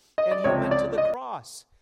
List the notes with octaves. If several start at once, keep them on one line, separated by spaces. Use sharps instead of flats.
D#5
D5
C#2 C3 F3 C#5
D5
D#5